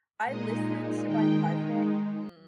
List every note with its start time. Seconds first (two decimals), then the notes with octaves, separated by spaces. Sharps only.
0.25 A#2 G#3 D#4 D#5
1.07 D#3 G#3 D#4 G5